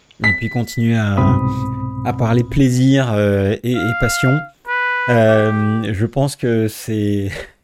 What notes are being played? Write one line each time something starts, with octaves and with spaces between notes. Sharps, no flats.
B6
C2 G#2 B2 C4 B5 D#6
F5
B4
G4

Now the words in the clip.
Et puis continuer à, à parler plaisir et, et, passion. je pense que c'est